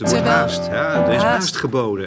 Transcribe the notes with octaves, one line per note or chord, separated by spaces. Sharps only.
F2 C3 F3 D5
D5
D5
D5
F2 E3 B3 D5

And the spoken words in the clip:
Er wordt haast. Ja, er is haast, geboden.